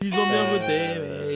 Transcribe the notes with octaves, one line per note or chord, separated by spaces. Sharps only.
F#4
G5